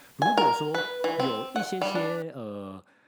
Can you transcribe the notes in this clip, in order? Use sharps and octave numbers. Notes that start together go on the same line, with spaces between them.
G#5
A#4
B4
E3
C4
F#5
G3
D4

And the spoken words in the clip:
如果说有一些些呃